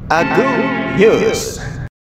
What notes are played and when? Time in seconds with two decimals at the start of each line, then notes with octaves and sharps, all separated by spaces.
0.15 C3 F3 A3 C#4 F4 A5
0.43 A5
0.71 G#5
0.99 G5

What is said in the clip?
Agu News.